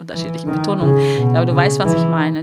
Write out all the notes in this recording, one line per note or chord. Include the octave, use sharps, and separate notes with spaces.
E3
D#3
C#3
B2
C#3
E3